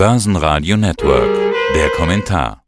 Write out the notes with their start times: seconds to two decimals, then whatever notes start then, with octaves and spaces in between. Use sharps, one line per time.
1.00 G3 G#4 A#4
1.55 B4 C5